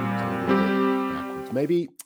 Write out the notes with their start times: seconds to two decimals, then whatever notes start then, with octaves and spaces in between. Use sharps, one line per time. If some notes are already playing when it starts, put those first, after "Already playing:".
Already playing: A#2 G3 C4
0.48 G3 C4 G4